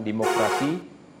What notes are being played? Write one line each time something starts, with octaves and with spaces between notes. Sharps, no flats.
F4 F#4 G#4 A#4 F#5